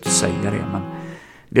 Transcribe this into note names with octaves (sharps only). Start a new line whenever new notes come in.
E3 F#3 C4 G#4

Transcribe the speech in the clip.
att säga det, men det